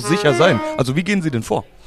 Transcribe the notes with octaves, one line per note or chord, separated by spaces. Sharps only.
G#3
F4
D4
D#4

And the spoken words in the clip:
sicher sein. Also wie gehen Sie denn vor?